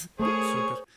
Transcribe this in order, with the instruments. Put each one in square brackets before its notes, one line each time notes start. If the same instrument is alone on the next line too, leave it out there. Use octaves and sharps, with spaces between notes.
[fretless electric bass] A3 [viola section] G#4 A#4 [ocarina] C5 [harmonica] C#5